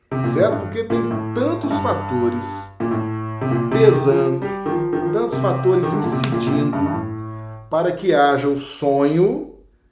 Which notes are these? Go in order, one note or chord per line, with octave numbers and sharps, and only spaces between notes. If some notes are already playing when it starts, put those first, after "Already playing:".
C3
A#2
A2
G2
A#2
A2
A2
G2
A#2
A2
C3
A#2
C3
D#3
F3
G3
D#3
F3
D#3
F3
C3
D#3
D3
A#2
C3
A#2
C3
A#2
G2
G2
A2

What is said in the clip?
certo? Porque tem tantos fatores pesando, tantos fatores incidindo para que haja o sonho